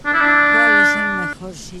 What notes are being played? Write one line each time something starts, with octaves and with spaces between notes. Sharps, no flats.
D4
E4
D4